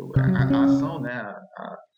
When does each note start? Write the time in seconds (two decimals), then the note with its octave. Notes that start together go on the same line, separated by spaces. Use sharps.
0.16 C3
0.27 F#3
0.39 C3
0.50 C#4